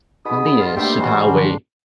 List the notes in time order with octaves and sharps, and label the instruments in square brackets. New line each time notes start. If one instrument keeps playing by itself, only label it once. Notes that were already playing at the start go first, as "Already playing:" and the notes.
[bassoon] B2 [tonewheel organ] D#4 G#4 B5 [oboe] D#6
[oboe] F4
[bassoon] G3 [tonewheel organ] A3 A#3 D4 [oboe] C5 [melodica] E5 G5
[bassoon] B2 [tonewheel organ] E3 [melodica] G3 C#4 F#4
[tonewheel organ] D3 E3 F3 [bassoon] D4 [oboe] C6